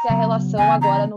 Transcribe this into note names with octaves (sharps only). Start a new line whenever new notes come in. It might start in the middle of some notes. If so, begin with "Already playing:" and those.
Already playing: A#5
C#3 F#3 B3
C#3 E3 B3 G#5
A#5